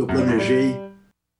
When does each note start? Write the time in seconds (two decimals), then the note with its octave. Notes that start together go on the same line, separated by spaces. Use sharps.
0.09 F#2
0.19 G3
0.28 A2
0.38 G3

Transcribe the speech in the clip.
eu planejei